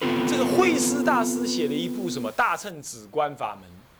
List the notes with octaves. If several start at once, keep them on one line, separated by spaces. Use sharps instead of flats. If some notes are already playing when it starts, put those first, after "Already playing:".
B3 C4 F4 A4 B4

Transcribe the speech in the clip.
这个慧思大师写了一部什么《大乘止观法门》，